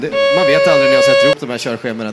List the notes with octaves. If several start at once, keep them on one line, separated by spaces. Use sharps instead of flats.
C#5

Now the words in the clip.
Det, man vet aldrig när jag sätter ihop de här körschemana.